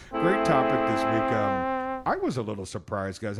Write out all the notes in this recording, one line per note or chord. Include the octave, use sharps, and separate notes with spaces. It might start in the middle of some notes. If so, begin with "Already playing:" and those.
A3 C4 E4 G#4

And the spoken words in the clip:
great topic this week. Um, I was a little surprised, guys.